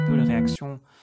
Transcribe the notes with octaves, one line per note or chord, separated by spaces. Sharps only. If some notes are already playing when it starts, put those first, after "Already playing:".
Already playing: D#3 B4
A#3
E2